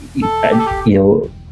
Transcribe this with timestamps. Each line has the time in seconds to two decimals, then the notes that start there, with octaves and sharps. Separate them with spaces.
0.22 A4
0.52 G4
0.59 A4
0.66 G4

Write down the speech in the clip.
you know,